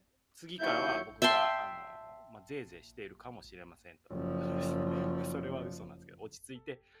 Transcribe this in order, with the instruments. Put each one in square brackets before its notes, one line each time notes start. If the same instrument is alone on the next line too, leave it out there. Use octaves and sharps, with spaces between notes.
[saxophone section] D#2 F#3 E4 [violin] C#6 G6
[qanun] E5 G5 A5 C6
[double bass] F#1 F3